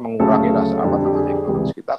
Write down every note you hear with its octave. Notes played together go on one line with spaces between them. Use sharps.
D2 C#3 F#3 A3 C#4 A4
F2 D3 G3
G4
G#4
C#2 C3 E3 G3